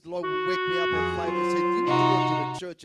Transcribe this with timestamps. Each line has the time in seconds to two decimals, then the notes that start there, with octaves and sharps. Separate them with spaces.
0.23 F#4
0.90 F2 G#4
1.27 F#3 F4 C5
1.84 C3 D#4 F#4